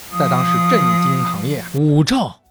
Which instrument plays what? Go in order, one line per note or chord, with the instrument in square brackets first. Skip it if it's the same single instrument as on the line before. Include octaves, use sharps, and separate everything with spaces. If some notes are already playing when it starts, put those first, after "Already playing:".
[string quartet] F3 [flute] D#6